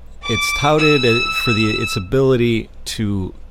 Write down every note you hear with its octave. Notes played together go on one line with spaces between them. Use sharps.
D6
E6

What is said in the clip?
it's touted uh, for the its ability to